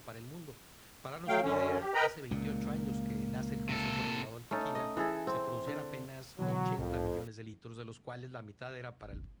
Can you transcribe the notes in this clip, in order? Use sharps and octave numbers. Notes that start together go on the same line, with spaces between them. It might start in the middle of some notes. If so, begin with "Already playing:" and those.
F#3 A3 F5 G5
F#2 D3 C#4
G4
A#4 B4 D#5 G5 A#5 B5
C#2 A#2 A#3
C3 A4
A3 C#4 D#4 A4
D#5
E3 G#4 A4
C4
D3
B2 D3 E3 F#3
C2 F2 A2